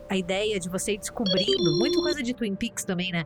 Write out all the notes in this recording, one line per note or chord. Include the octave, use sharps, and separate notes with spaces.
C#5
C#5
G4
F4